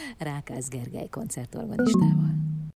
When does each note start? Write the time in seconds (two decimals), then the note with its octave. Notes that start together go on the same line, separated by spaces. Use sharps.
1.79 B3
1.87 A3
1.94 F#3
2.02 D#3